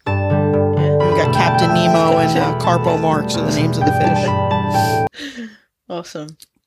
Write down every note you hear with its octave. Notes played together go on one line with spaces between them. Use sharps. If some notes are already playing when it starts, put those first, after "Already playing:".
G2 A5
D3 G3
G2
D3 G3
E2 B5
B5
B2 A3 A5
G5
E2 A5
G5
E5
B2 A3 G5
G5
E2 E5
B2 A3 A5
E2 B5
B2 A3 A5
E2 A5
B2 G3
E2
B2 G3
G2 G5
G3 A5
A5
G2 B5
G3 A5
A2 G5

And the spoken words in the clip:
Yeah. we got Captain Nemo and uh, Carpo Marks are the names of the fish. Awesome.